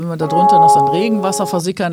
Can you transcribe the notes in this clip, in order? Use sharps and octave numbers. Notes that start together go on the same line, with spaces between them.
C#4 G#4 E5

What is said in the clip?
wenn man da drunter noch sein Regenwasser versickern